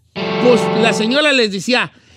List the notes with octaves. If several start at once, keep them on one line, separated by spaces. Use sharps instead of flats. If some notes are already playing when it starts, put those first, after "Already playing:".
F3 G3 A3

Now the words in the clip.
pues la señora les decía,